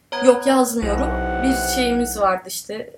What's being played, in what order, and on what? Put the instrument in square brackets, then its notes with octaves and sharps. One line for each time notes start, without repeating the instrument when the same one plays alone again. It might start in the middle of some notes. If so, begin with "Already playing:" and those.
[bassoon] B3 [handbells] C#5 A#5 G#6
[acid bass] B1 [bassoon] C3 [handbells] E4 [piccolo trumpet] F#5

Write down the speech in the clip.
Yok yazmıyorum bir şeyimiz vardı işte.